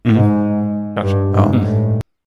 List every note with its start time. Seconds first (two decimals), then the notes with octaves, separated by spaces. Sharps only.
0.13 G#2
1.02 G2
1.32 G#2
1.62 A2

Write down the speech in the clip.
Mm. Kanske. Ja. Mm.